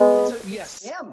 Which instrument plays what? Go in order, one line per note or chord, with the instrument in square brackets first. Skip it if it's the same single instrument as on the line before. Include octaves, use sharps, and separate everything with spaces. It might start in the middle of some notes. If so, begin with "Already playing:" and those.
Already playing: [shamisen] G#3 [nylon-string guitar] B3 G#4